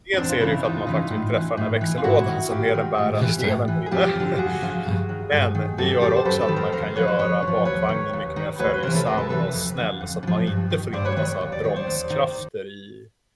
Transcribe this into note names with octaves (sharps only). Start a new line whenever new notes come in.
D#4
E2 C4 D4
F4
C#3 E3 D4 E4
E2 D#4 F4
C#3 E3
A2
E3
A2
E3
F4
G#2 E4 F#4
D#3
G#2 F4 G4
D#3
A2
E3
A2
E3
G#4
F2 F4 G4
F3
D3
F2 F#4 G#4
D3 F3
G2
D#3
G2
D#3
F#2 G4 A4
D#3 G4 A4
C5
F#2 A4 B4
A4 B4
D#3
A#4 C5
F2 A#4 C5
D3 F3 B4 C#5
C5
F2 B4 C#5
D3
F3
D#2 B4 C#5
D#3
D#2
D#3
D2 B4 C#5
B4
C3 E3 A#4 C5
A4 B4
D2 G#4 A#4
A4 B4
C3 E3 A4 B4
F2
D3 F3
F2
D3
F3
G2
D#3
G2 C5 D5
B4 C#5
C5
D#3 B4 C#5
D#2
D5
D#3 C#5
C5 D5
D#2
D#3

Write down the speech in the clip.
Dels är det ju för att man faktiskt vill träffa den här växellådan som är den bärande delen där inne. Men det gör också att man kan göra bakvagnen mycket mer följsam och snäll så att man inte får in en massa bromskrafter i,